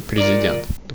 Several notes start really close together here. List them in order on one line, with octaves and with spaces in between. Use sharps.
D5 A#4 F4